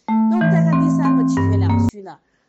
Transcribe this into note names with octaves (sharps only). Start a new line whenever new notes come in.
A3
E3
C4
C4
G2
A#3